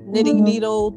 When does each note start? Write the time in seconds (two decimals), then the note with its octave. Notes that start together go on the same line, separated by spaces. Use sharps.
0.13 A#3
0.23 D4
0.33 G#3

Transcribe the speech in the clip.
knitting needle